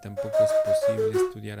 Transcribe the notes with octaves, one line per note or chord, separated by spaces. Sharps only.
C#5
D#5
D#5
D#5
C#5
A4
F#4